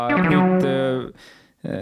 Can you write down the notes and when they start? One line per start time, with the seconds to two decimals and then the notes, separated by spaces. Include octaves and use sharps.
0.09 D4
0.17 F#3
0.24 E3
0.31 F#3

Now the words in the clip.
nüüd äh,